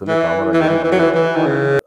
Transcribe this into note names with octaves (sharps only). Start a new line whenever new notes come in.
E3
E3
D#3
E3
E3
F#3
E3
E3
D#3
C#3